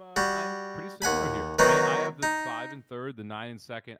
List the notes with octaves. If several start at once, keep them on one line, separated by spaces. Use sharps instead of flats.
G3 F#4
D#2 F#5 G#5 B5
D#3 E3 F#3 B3 D#4
D#4